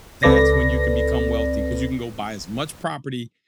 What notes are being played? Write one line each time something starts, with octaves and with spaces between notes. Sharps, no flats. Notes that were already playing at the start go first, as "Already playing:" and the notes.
C#2 C4 A4 B4 D5 A#6